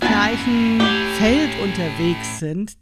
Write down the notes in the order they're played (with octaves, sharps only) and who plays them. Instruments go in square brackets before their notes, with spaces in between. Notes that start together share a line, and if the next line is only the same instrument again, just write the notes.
[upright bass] F#1 [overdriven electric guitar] G#2 E3 [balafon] A#3 B3 C#4 [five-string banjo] F#4 A5
[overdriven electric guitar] A2 C#4 [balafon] A3 [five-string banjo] G4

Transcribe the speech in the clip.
gleichen Feld unterwegs sind,